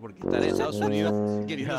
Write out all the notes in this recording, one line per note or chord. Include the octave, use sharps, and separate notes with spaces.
F#1
G#2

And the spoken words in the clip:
Porque estar en Estados Unidos queriendo